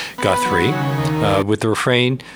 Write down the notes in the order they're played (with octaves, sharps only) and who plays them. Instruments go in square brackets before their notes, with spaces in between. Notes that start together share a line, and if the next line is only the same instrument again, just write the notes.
[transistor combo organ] B3
[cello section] D#3 [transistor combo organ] F#3
[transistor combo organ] C#3
D#2
D3